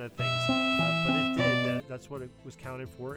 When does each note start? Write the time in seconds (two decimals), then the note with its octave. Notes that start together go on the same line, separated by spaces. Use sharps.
0.19 B2 E5
0.49 C4
0.79 E3
1.09 C4
1.38 B2 D5